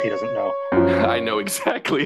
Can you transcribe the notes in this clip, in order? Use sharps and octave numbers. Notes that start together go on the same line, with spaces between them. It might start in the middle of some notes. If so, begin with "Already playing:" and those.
Already playing: C#5
F#2 F3